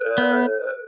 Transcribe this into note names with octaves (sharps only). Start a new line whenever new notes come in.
B3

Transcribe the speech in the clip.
Uh,